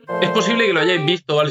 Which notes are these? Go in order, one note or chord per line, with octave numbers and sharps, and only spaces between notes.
A#2 F3 A3 C5
A4
G4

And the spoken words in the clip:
es posible que lo hayáis visto, ¿vale?